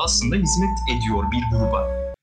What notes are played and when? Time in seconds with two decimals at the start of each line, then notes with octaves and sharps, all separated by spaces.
0.05 A#1 G#3
0.44 A5
1.12 D2
1.52 B1 C#5